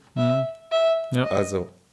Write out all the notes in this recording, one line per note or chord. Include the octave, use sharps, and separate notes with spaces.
E5
E5
D#5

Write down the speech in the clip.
Mhm. Ja. Also